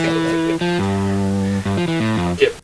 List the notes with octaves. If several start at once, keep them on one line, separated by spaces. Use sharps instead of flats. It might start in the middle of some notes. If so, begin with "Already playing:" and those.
Already playing: E3
F3
G2
G2
F3
E3
A2
F2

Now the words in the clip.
COVID. I'll get